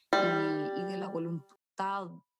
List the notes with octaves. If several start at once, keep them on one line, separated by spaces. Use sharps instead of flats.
G3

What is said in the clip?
y, de la voluntad